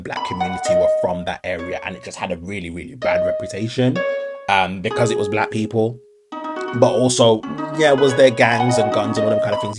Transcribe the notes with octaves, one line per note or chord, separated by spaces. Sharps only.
B5
F#5
D#5
C#5
D#5
C#5
G#4
D#4
D#4
F#4
F#4
C#4
D#4
D#4
G#4
B4
C#5
B5
G#5
F#5
D#5
F#4
D#4
C#4
D#5
B5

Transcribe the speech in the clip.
black community were from that area, and it just had a really really bad reputation, um, because it was black people. but also, yeah, was there gangs and guns and all them kind of things?